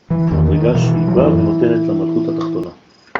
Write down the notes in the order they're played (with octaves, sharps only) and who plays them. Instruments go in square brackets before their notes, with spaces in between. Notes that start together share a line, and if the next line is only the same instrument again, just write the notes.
[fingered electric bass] E3
E2 D#3
B2 E3
F#3
F#2 E3